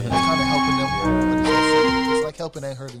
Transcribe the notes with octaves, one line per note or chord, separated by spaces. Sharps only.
C4 G#5 C#6
B1 D#4
A#4 C6
C4